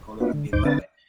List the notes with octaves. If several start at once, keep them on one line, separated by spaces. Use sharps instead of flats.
A#3 B3 D4 F4 F#4 B4
D3
D2 G2 D#4 C5 D6 G6
D3 C4 D4 B4 A6